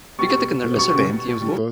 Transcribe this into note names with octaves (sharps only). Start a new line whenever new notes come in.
B2 G3 B3 C#6
B2 G3 B3 C#6
D3 G3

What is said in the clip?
Fíjate que en el- los hace algún y tiempo todo.